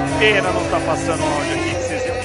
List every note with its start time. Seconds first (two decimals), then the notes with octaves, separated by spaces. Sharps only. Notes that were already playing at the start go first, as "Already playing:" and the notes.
Already playing: C#3
0.11 D#4
0.30 F4
0.47 C#3 E4
1.20 D#4
1.38 E4
1.57 F4